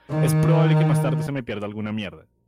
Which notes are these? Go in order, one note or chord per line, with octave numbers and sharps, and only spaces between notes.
D#3